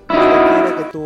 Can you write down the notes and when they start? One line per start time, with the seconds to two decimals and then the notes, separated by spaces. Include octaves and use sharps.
0.10 E4
0.13 D#4
0.16 F#4